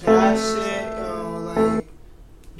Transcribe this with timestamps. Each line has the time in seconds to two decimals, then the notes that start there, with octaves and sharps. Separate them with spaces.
0.07 A3
1.56 A3